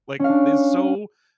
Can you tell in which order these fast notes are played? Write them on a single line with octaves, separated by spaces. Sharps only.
C#4 F5 D4